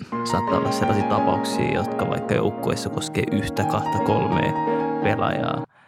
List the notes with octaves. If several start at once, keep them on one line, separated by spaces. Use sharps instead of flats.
A#2 C6
A#5
G#3 C#4 C6
G5
A#2 G5
G#5
G#3 C#4 G#5
A#5
A#2 G#5
G5
G#3 C#4
F5
A#2
G#3 C#4
D#3
A#3 C#4
G#5
D#3 G5
A#5
A#3 C#4
G#5
D#3 A#5
A#5
A#3 C#4
G#5
D#3 G5
A#3 C#4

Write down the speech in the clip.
saattaa olla sellaisia tapauksia, jotka vaikka joukkueessa koskee yhtä, kahta, kolmea pelaajaa,